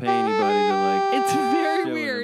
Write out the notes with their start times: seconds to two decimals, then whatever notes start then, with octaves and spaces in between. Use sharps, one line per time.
0.07 G4
0.28 A4
0.43 G4
0.50 G#4
0.71 G4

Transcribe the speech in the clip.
pay anybody to like. it's very weird.